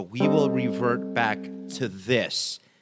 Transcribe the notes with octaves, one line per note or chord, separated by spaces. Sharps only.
G3 C4 A4 D#5